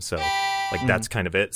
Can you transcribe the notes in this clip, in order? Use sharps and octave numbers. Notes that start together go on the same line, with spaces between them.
G4 B5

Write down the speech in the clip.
So like Mm. that's kind of it.